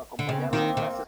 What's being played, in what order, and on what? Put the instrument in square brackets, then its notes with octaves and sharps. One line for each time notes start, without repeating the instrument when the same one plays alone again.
[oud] D3
[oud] C#3 [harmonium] C4
[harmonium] B3
A#3 C4
[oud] D#3
D#3